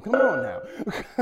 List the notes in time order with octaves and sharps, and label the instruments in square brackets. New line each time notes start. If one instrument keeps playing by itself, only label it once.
[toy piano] C5